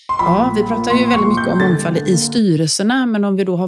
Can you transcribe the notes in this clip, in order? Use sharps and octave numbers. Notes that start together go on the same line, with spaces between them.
C6
A#1 B5
A#2
G3
A#3
A#2 C6
A#1 C6
C#6
A#2
G6
G3
D3 A6
G3
D3
A#3